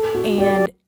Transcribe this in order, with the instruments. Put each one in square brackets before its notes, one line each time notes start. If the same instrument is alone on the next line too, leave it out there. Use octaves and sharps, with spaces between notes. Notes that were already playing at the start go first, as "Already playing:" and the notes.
Already playing: [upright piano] A4
F#4
[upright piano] G4 [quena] D5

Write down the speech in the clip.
and